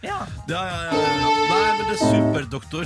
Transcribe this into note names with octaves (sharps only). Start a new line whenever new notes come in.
D4 A4 A#4
A2 C3 D#4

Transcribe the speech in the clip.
Ja. Ja, ja, ja, ja, ja. Nei, men det er supert, doktor.